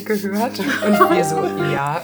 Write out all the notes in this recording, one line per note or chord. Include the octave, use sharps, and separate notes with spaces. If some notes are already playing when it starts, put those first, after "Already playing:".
Already playing: G#2
D#5
F5
G4
G2 G4
G4
F4